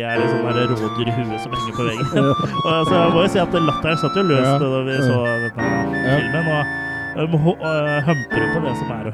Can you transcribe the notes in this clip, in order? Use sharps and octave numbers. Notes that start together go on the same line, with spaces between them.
A6
A#2 A3 E4 A#4 G6
E6
D6
F5
G5
C#6
D6
E6
D6
C#6
A#1 A#2 A3 C#4
D6
E6
G6
A6
E2 C#3 G3 A#6
A6
F6
A6
A#6
E2 D3 A3 A6
A#5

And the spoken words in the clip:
i hjel et her rådyrhue som henger på veggen. og så jeg må jo si at latteren satt jo løst Ja. da vi så denne Ja. filmen. Og um, uh, humper jo på det som er å